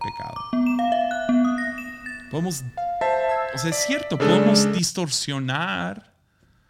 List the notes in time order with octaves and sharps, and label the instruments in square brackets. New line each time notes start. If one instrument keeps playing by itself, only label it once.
[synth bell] A#5
D6
B3
E7
F5
E5
F#6
B3
D#6
A#6
E7
A6
[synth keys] F5
[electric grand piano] C5 E5 A5
[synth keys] E6 G#6
[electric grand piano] D5 [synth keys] B6
[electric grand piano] C#3 D4 A4 [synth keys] G#3 G#4 D5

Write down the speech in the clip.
pecado. Podemos, o sea, es cierto, podemos distorsionar